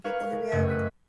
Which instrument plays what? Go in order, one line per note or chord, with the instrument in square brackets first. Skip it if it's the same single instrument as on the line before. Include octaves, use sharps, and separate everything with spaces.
[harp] A#4 B4 C#5 F5
G#3
F#1 F#2 A3 C#5 D#5
F#6 B6 D#7